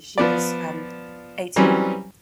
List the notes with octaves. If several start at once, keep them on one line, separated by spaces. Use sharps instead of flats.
F3 B3 D5
E3 F#3 G3 C4 C#4